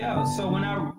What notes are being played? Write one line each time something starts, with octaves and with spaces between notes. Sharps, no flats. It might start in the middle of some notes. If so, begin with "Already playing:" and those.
Already playing: G1 G3 G#5
G1 A5
D3